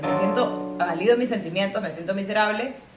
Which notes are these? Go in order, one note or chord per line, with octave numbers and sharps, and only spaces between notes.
F#3 D4 F4 A4 D5 D#5